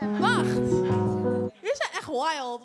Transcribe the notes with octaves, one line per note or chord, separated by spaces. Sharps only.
G#3
B2
B2
B3
F#3
G#2
G#2
B3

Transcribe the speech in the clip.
wacht. Jullie zijn echt wild.